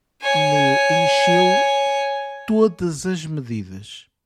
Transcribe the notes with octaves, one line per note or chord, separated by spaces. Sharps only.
C#5 G#5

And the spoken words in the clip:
me encheu todas as medidas.